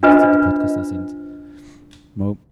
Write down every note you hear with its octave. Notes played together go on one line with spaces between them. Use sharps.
D4 F4 B4 C5 D#5